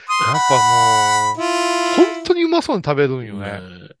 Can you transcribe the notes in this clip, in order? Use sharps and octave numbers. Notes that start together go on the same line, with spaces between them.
C6 D#6
F#5 B5
E4 F4